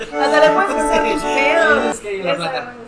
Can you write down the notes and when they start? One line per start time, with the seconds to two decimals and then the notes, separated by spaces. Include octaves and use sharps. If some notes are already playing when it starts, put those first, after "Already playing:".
0.12 D4 A4 F#5
0.39 E5
0.68 D4 A4
1.21 D4 F#4 A4
1.77 D4 F#4 G5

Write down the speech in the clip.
Hasta, le puedes contar Sí, tus pedos. es que la plata.